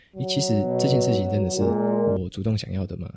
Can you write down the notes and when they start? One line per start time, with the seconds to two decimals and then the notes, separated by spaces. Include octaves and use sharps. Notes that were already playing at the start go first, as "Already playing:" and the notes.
0.15 F#3
0.62 B2
1.57 A#2 G#3